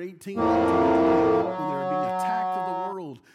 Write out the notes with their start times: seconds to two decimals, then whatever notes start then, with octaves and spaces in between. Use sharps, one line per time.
0.36 F2 A2 A#3
1.45 F#3